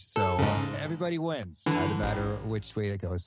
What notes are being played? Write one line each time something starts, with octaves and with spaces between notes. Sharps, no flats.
A4
G#2 C#3
D3 E3
A1